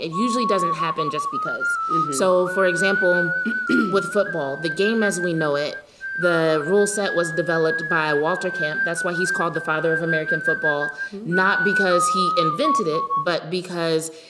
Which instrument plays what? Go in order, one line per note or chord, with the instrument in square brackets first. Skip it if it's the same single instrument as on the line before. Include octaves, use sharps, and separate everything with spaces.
[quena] C#6
D#6
F6
F6
E6
D#6
E6
D6
D6
F#6
F6
E6
F6
F#6
G#6
G6
G6
F6
E6
G6
G6
G6
G#6
G6
F#6
F#6
G6
G#6
G6
F#6
D#6
D6
C#6
D6
C#6
C#6